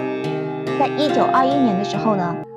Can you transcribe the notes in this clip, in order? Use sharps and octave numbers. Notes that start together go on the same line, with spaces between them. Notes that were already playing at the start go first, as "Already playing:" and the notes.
Already playing: C3 G3 D#4
D#3
C3
G3 F4
C3
D#3